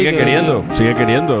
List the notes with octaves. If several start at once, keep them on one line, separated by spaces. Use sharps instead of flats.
C3 D#3 A#3 C#4 F4 G#4
D#4 G4
F4 G#4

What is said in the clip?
Sigue queriendo, sigue queriendo.